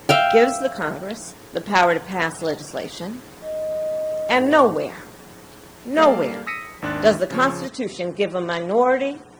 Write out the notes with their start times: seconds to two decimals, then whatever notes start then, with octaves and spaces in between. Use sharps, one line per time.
0.09 E5 F5 G5
3.44 D#5
4.35 G#2
5.97 G3 A#3 A4 D5 F5
6.47 D#6 E6 A#6 B6 C#7 D#7
6.82 G#1 D#2 D4 C6 F#6 A6
7.31 C#3 F3 C#5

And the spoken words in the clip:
gives the Congress the power to pass legislation, and nowhere, nowhere does the Constitution give a minority